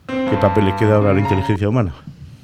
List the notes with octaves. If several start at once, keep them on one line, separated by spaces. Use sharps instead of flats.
C4
G2
C#3
A#5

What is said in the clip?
¿qué papel le queda ahora a la inteligencia humana?